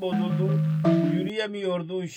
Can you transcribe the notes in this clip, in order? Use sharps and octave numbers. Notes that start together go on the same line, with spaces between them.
G#3
D#3
D#3
D#3
F3 E4 E5
D4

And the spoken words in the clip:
bozuldu. Yürüyemiyordu